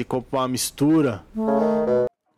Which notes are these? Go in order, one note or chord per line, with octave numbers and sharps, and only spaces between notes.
A3
C#3
D#3
B2